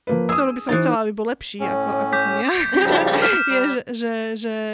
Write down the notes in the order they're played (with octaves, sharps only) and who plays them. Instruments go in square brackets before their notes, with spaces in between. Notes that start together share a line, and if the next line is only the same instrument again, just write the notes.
[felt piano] F3 A#3 B4
[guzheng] G#4 [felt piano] D#6 E6
[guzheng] E3 D#4 [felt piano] C5 A6
[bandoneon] A2 C#4
[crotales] D6 G6 B6
[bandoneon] C#3 F3 G3
[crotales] F6 B6 E7
[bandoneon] G3